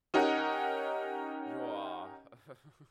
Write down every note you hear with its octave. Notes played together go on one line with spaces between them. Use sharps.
C#4 D#4 G4 A#4 D#5 F#5